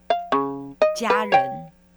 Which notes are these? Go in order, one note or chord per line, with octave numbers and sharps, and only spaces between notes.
F5
C#3
D#5
B4
C#5 G5